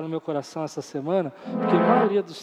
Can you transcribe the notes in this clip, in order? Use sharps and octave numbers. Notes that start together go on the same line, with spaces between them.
F3 G#3 A3 B3 C4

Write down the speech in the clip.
no meu coração essa semana, porque a maioria dos